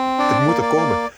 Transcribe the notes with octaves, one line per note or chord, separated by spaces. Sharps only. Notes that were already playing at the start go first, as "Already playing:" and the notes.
Already playing: C4
D4 D5
A#3
D5
A#3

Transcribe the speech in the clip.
het moet er komen.